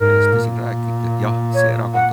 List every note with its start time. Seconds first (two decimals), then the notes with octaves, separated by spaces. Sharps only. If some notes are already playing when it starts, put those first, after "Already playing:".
Already playing: G#2 A#4
0.31 A#2
1.53 C#5
1.93 F#5